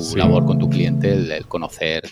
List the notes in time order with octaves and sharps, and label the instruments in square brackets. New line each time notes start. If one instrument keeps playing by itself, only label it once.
[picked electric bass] C#3 E3 A3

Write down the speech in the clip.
Sí. labor con tu cliente el, el conocer